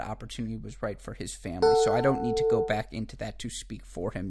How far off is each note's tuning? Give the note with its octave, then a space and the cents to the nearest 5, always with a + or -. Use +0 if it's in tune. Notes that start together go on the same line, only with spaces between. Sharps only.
A4 +20 F#5 +0